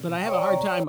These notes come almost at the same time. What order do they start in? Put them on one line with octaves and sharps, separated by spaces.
G5 C#6 C#5 D5 A#5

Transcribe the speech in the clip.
but I have a hard time,